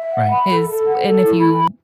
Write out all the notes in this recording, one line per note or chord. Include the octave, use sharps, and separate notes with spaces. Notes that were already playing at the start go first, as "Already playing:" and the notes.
Already playing: E5
F#5
B5
A4
A4
F#5
A4
E4
B5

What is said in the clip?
Right. is and if you